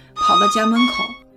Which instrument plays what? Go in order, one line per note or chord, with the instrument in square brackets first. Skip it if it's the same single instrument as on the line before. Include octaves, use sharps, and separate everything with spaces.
[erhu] D#6
C#6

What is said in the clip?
跑到家门口，